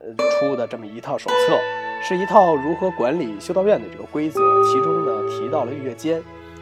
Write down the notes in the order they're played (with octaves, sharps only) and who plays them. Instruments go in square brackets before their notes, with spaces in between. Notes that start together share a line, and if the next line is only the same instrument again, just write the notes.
[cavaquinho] D5
[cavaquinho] B4 [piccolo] A5
[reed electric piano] G4 D#6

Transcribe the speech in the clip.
出的这么一套手册，是一套如何管理修道院的这个规则，其中呢提到了乐监。